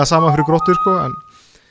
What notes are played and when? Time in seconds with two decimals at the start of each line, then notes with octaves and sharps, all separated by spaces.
0.16 C#6
0.27 F#5
0.38 A5
0.49 G5
0.59 D#6